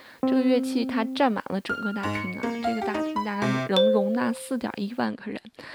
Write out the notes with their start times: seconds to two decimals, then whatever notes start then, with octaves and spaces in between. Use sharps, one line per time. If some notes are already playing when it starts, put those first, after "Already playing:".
0.23 C4
1.69 F6
2.03 G#2
2.15 C#7
2.43 A#3
2.64 F5
2.82 G4
2.94 D#4
3.16 B5
3.42 C3
3.76 C5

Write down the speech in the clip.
这个乐器它占满了整个大厅啊，这个大厅大概能容纳四点一万个人。